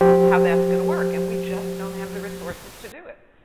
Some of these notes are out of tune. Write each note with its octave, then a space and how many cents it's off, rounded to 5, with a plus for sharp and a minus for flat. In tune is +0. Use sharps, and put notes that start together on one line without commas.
F3 +45 G4 +0 C5 +0